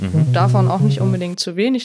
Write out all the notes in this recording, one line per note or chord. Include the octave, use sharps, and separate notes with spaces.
D#3
B2
B2
C#3
B2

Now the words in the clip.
Mhm. Davon auch nicht unbedingt zu wenig.